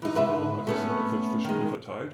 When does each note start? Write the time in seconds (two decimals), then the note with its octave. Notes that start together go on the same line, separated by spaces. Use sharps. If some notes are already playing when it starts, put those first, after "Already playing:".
0.02 E3 D#4
0.15 G#2 B4 E5
0.67 A3 B3 C#4
1.45 D#3 G#3